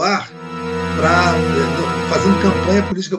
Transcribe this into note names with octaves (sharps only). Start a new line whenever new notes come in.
F2 E3 B3 A#4 E6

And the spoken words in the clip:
Ar para fazendo campanha política